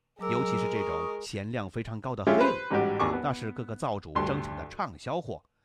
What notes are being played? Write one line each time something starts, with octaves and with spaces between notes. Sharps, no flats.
F#3 G#3 A#4 D6 E6
C#6 D#6
G#3 A3 C#4 E4 F4 G4
B4 C5
A1 G#2 G3 F#4 G4
G#1 D#2 G#4 C#6 D6
B3
D2 G2 C6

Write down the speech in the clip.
尤其是这种咸量非常高的黑卤，那是各个灶主争抢的畅销货，